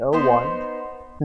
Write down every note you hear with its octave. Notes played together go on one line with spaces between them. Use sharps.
B3 D#4 C5 C6